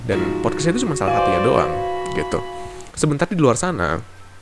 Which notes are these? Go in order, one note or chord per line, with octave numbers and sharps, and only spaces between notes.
G#2 F3 F#4
E3 C5 D5 F5 G#5
B5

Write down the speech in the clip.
Dan podcast itu cuma salah satunya doang gitu. Sebentar di luar sana